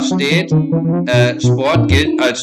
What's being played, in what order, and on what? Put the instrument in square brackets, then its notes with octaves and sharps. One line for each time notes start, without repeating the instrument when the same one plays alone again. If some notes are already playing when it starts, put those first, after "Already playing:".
Already playing: [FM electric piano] C4 D4
[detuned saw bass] F#3
E3
[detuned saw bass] D#3 [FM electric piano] C#4 D#4
[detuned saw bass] E3
E3
F3
B2
B2
[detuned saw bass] A#2 [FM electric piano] D4 E4
[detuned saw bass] F2
[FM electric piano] D#4 F4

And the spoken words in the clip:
steht, äh, Sport gilt als